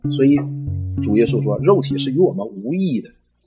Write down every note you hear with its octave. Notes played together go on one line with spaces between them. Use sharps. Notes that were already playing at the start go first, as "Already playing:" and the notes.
C#3 D4
C#3
F#2
C#3 C#4
C#3
C#3
C#4